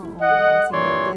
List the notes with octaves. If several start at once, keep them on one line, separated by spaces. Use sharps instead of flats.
D#5 F#5
G2 A#2 E3 C#5 D5 C6